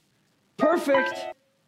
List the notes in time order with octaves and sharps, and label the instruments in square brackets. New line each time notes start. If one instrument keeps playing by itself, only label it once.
[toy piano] A4 E5 A5
E4 F4
[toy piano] D5 A5 [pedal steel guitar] B5 G6
[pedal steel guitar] D#5 E5 F#5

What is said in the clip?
perfect,